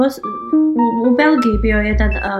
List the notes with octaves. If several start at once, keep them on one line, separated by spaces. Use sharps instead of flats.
D6
D#4
A#5
B4
E6
A1
B1
E7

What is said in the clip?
u, u Belgiji bio jedan,